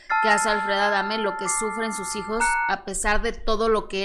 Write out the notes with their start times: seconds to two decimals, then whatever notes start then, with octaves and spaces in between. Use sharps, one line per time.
0.10 A5 E6 F6 A6 C7
1.46 D6 C7
2.40 A#5 F#6 C#7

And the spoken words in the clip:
que hace Alfred Adame, lo que sufren sus hijos, a pesar de todo lo que